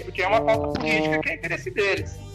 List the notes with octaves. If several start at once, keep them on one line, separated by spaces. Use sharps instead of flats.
D3
D#3